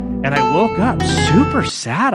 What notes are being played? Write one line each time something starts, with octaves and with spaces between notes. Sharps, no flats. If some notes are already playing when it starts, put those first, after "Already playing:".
Already playing: A#1 A#2 G3 B3
A4
F#1 F2 C3 E3
F#4
G4
G#4
A4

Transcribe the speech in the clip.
And I woke up super sad.